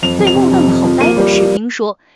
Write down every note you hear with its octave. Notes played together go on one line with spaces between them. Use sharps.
F2 F7
F2
F7
C3
F2
F2
F3
A#3 D#7
G3
G3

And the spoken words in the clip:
对目瞪口呆的士兵说